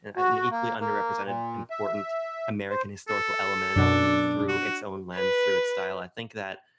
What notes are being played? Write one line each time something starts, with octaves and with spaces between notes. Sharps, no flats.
F#4
A#3
A#3
A#2
E5
C5
A4
F#2 B2 D4
F#4
B4